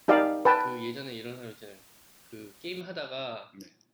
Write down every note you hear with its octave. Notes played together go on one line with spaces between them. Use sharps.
D#4 G4 D5 F5
B4 G5 A5